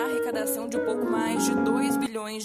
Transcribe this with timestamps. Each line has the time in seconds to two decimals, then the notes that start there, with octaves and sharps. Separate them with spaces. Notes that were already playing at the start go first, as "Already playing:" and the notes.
Already playing: D#4 A#4
0.12 D#4
0.33 C#4 B4
0.74 D#4 B4
0.84 B3 A#4
0.95 G#4
1.02 A#3 F4
1.16 A#3 D#4
1.26 F#3
1.36 G#3 C#4
1.47 B3
1.57 A#3
1.90 A#3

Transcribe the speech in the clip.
arrecadação de pouco mais de 2 bilhões